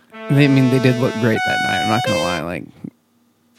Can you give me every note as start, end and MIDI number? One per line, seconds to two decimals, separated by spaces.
0.13 1.32 57
1.36 2.05 78
2.05 2.37 72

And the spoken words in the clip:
They, I mean, they did look great that night. I'm not gonna lie, like